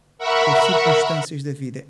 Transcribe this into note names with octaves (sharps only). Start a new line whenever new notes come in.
A#4 E5 F#5 B5 C#6